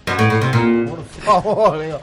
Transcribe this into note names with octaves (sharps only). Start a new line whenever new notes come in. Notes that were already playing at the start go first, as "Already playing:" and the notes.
F#2
A2
A2
C3
A#2